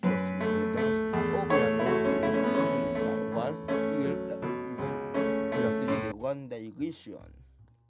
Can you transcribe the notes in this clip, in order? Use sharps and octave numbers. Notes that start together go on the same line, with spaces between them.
F#2 B4
A3
A3
E2
A3 C#5
E4
A3 F#4
C#4
A3 E4
C#4
B3
E3 C#4
A3
E3
A3 C#4
F#3
B2
C#2
A3 C#4
A3
A2